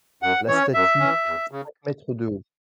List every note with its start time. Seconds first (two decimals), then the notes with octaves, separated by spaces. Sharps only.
0.22 F#2 F#5
0.48 E3 C#4 C#5
0.74 F#2 E5
1.00 E3 C#4
1.26 E2
1.51 C#3